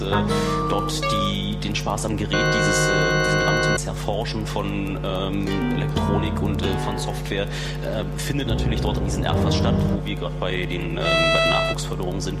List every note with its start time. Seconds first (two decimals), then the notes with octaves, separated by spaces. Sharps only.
0.12 G#2 F#3 G#3
0.29 D#3 E5
0.46 D6
1.03 C#5 D6
2.33 D#3 F#4 C5 F#6
5.47 G4 A#4 D5
5.61 B3
5.76 D3
5.96 F2 G3 A3 A#3 B4
6.63 B2 G#4 F#5
8.45 B1 C3
9.27 G1 E2 G2 D#3 G3
11.03 E5